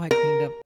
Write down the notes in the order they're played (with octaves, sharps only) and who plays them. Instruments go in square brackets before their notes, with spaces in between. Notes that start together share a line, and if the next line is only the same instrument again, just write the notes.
[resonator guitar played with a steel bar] A#4